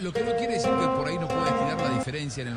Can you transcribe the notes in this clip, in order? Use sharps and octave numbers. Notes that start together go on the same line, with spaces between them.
A#3
C4
C4
A#3
C4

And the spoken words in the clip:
Lo que no quiere decir que por ahí no puede estirar la diferencia en el